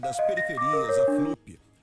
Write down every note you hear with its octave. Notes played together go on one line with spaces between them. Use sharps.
F5
D#5
A#6
D6
A#4
C#5
D4